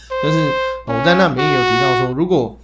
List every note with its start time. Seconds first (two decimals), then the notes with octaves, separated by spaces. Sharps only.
0.11 C5
0.89 C#4
1.38 F#4